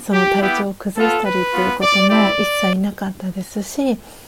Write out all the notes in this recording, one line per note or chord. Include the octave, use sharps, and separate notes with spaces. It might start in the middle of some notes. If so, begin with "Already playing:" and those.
G4
B3 E4 G4
B3 F4 A4
B4
B3 F4
D5
C4 E4 G4 D5